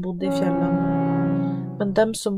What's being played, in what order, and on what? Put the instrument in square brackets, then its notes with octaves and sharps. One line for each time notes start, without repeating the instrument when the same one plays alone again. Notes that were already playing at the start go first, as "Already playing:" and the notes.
[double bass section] C3 E3 F#3 [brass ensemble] C#4